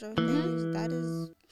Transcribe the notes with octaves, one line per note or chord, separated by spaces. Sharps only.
E3